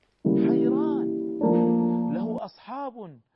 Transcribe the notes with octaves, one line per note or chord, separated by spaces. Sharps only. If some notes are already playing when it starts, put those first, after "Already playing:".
C#3 E3 G3 A#3
F3 A#3 D4